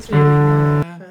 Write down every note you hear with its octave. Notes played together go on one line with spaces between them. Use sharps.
D3